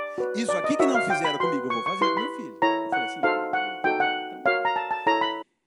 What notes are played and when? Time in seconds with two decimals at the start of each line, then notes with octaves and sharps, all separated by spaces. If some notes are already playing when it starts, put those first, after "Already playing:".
Already playing: D5
0.18 F#4 B4
0.49 D5
0.64 D#5
0.79 F#4 A#4 C#5 E5
0.94 F5
1.10 G5
1.25 B5
1.40 F#4 B4 C6
1.70 C#6
1.86 C#6
2.01 E4 G4 B4 C6
2.17 B5
2.62 E4 A4 C#5 A#5
2.92 F#5
3.23 D#4 F#4 A4 C5 F5
3.53 F#5
3.84 D#4 F#4 A4 G5
4.00 F#5
4.46 F#4 A#4 C#5 F5
4.65 A#5
4.76 A5
4.91 A5
5.07 E4 A4 C#5 A#5
5.21 B5